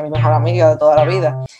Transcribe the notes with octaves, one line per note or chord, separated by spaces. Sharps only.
A#2
C3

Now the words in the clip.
es mi mejor amiga de toda la vida.